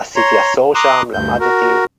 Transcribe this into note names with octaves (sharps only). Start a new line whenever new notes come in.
C#5 A#5 C6
A#5 C6 D6 D#6 F#6
D2 G2 G6
F#4 A#4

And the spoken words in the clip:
עשיתי עשור שם, למדתי